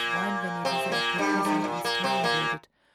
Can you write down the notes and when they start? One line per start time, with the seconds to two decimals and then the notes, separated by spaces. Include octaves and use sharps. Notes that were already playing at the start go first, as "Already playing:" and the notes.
Already playing: A#2 A#3
0.65 C3 C4
0.91 A#2 A#3
1.18 G2 G3
1.45 G2
1.64 A#2
1.84 A#2 A#3
2.03 C3 C4
2.24 A#2 A#3